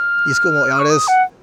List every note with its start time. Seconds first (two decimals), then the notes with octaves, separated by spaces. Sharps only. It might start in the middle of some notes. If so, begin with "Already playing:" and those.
Already playing: F6
0.79 C#6
0.90 D#6
1.08 F#5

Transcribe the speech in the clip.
y es como, y ahora es,